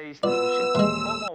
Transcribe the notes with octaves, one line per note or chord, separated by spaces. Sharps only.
B3 F4 D5 E6
D#1 E3 G#3 C6